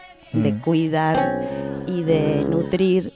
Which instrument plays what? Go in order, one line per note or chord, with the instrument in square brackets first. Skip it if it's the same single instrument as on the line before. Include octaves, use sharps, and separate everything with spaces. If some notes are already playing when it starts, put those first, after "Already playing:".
[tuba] B1 [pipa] C4 C#4
[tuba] C#2
C#2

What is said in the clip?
de mm. cuidar y de nutrir